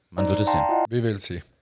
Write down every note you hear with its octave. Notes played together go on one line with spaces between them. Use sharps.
D#4 C5 D5 A#5
D5 F5 G5 A5 A#5 C6
E4 F4 D#5 F#5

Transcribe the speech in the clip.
Man wird es sehen. Wie will sie?